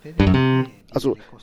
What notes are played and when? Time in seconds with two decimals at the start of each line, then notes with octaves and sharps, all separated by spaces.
0.20 G2
0.27 F#2
0.34 C3